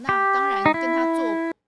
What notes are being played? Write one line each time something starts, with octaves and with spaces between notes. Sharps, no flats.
G4
D#4
E4